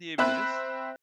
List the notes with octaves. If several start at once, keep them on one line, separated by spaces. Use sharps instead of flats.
C4 C5 E5 B5 F#6